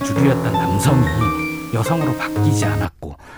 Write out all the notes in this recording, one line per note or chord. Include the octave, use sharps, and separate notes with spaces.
C#4
E1
A5
D#2
A#6
D6
D7
C5
D#4
G#2
D#4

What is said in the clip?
주류였던 남성이 여성으로 바뀌지 않았고